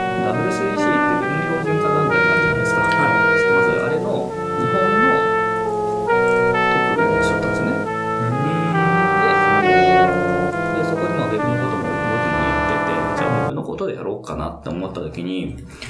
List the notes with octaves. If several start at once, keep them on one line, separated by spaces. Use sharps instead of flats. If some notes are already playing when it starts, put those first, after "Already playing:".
Already playing: A#2 F#3 F#4
D#4
B2 F#3 D4
G4
G2 D#3 F#3 G#4
A#4
G#2 E3 A#4
B2 F#3
A4
G2 D3 F3 A4
A2 F3
G#4
B2 F#3 A#4
A4
G#2 E3 A#4
A#4
A2 E3 A4
G#4
G2 D#3 F#3 G4
F#2 D3 F3 F#4
F4
G#2 E3 F4
D#4
G2 D3 F3 D4
D4
G#2 E3
F#2 D3 F3 C#4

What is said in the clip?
W3C っていう Web の標準化団体があるじゃないですか。は知ってます？あれの、日本のトップぐらいの人だったんですよね。うん。ん。で、で、そこでまあ Web のことももりもりやってて、じゃあ Web のことでやろうかなって思った時に、